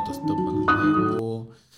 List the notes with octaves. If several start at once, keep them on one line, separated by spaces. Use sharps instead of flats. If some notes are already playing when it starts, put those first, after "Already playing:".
Already playing: A5
C#4
D#3
F#3
G#2
G#2 D#6 F#6
D#3
F#3